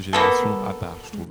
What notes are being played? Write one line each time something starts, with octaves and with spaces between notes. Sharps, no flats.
A#3 B3 A4